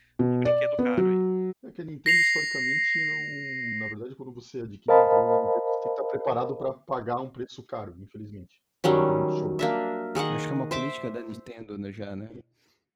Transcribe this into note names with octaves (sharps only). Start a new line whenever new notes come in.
B2
D5
B3
F#3
A#6 C7 F7
A#4 C5 D#5 F5 A5 B5
D#3 F#3 G3 C#4
A#3 D4 E5
D#3 G#4 D#5 F#5
C5 E5 D6